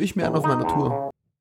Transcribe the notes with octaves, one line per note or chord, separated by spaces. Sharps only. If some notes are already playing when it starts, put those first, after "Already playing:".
A#1
D#4
E2
C#3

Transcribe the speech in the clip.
ich mir an auf meiner Tour.